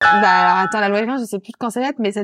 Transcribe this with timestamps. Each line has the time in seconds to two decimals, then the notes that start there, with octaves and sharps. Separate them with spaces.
0.01 G#5 E6 F#6 G#6 A6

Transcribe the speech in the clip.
Bah alors attends, la loi Evin, je sais plus de quand ça date, mais ça